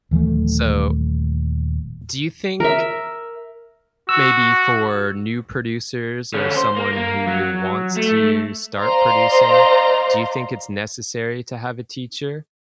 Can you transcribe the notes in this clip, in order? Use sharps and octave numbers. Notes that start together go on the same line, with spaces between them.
D#1 E3 F#3 A3
A#4 E5
F#4 E6
D3 C#4
C5
A#3
A#3 A#4
F#3
A3
C5 D5 D#5 F5 A#5 C6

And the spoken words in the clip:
So, do you think maybe for new producers or someone who wants to start producing, do you think it's necessary to have a teacher